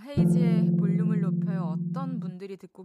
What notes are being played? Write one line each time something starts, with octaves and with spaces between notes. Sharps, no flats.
D#3 F3 A3